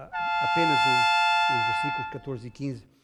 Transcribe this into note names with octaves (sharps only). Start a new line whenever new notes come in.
F5 A5